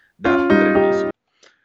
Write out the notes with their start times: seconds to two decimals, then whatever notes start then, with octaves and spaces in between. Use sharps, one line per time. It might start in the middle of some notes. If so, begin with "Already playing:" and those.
0.25 C#4 F4
0.50 G3 D#4
0.75 D#4 G4